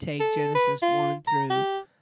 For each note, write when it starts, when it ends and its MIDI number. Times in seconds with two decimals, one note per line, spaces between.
0.20 0.51 69
0.55 0.73 71
0.82 1.13 65
1.27 1.43 82
1.50 1.78 67